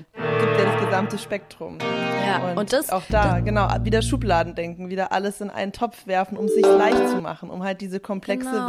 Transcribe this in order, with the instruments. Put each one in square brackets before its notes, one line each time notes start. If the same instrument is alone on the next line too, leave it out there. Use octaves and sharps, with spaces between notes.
[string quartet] A#2 D#3 A3 A#3
[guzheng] C3 [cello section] F3 [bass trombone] A#3 [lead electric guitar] D#4
[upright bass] A#1 F3
[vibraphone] A4
D#4 G4
[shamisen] G3
B3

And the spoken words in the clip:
ist gibt ja das gesamte Spektrum. Ja, und, und das auch da, das, genau, wieder Schubladen denken, wieder alles in einen Topf werfen, um es sich leicht zu machen, um halt diese komplexe genau.